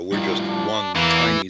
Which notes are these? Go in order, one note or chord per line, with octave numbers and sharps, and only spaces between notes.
D#3 G3 E4 F4
D4
E2 E3 A#3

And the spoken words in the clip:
we're just one tiny,